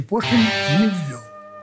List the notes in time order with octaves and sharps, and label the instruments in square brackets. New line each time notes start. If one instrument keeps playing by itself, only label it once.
[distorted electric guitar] C3
G#2
G3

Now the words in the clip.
пошлины не ввел.